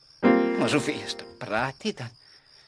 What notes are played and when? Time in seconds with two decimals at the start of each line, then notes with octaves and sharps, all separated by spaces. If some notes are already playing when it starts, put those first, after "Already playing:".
0.23 G3 A#3 C4 F4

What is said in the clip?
So vir eers te praat jy dan.